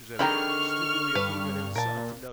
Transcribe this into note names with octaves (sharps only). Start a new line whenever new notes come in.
D3 D#3 G#4 G5 A#5 B5 C#6 F6
G2 B4
A#2 A#4 A5